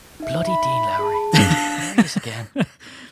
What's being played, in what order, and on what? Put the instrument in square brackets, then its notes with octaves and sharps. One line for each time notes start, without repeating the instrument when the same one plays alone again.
[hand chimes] D#4 E5
[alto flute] B5
[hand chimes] G#4 A5
[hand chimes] D4 F5 F#6 [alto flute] A5